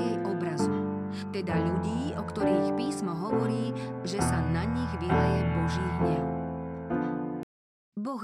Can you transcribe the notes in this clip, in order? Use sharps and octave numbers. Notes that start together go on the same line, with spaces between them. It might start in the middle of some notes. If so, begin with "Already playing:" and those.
Already playing: A2 F3 B3 E4
G2 D3 A3
F2 E3 A3
D3 G3 D4 G4
B2 A3 C4
E2 B2 B3
E2 B2 A3 D4
E3 A3 C4 F4
D3 F3 B3 F4